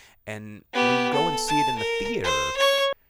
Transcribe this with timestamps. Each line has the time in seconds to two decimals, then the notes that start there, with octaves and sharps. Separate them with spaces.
0.73 B3 G4
1.13 A4
1.48 A5
1.78 A#4
2.24 C5
2.57 C#5 C#6